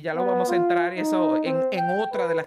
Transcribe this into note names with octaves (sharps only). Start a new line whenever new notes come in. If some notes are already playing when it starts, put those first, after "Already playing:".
B3
F4
D#4
C4
G5
B4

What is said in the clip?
ya lo vamos a entrar eso en, otra de las